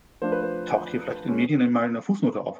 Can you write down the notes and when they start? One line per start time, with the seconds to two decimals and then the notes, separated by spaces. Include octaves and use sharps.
0.22 F3 A3 D4 C5
0.32 B4
0.43 C5
1.28 G#3 C#4